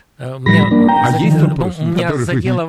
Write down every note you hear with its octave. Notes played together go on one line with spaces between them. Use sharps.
A2 F3 G3 B5 A#6
A#3 D4
G5 A#5
D3 D#3 F3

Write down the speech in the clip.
э, меня, э, а за, есть э, меня задело вы...